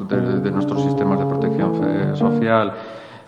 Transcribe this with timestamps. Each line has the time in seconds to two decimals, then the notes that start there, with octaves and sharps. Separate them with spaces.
0.12 B2
0.34 C#3
0.54 D4
0.75 C#3
0.96 C#3
1.16 C#3
1.38 A3
1.58 E3
1.79 D4
2.00 D3
2.21 A#3